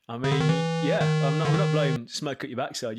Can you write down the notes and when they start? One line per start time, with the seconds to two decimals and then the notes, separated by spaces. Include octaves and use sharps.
0.24 C#3
0.32 D3
0.40 D#3
0.49 E3
1.01 D#3
1.45 D3
1.54 D#3